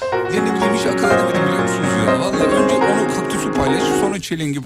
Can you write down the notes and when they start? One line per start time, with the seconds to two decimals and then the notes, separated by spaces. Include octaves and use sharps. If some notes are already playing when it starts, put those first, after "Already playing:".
0.02 C5
0.12 A#2 F#4 A#4
0.25 F#4
0.37 F#3 C#4 G#4
0.50 F#4
0.61 A#2 A#4 C#5
0.86 F#3 C#4
1.03 F5
1.10 A#2 C5 D#5
1.34 F#3 C#4
1.59 A#2
1.84 F#3 C#4
2.07 C3 C5 D#5
2.33 D#3 G#3 C#4
2.41 C5 D#5
2.51 C#5
2.57 C3 G#4 C5
2.69 G#4 C5
2.81 D#3 G#3 C#4 F#4 A#4
2.93 F#4
3.06 C3
3.31 D#3 G#3 C#4
3.55 C3 G#4
3.67 F#4 A#4
3.79 D#3 G#3 C#4 G#4
3.91 F#4